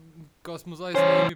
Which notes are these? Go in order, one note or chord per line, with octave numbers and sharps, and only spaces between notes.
E3 C#4 C5